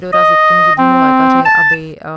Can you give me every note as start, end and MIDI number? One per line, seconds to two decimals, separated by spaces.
0.12 0.73 75
0.78 1.40 60
1.45 1.73 81